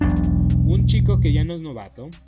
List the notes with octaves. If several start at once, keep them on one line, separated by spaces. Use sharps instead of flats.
E1 B1 B2 D4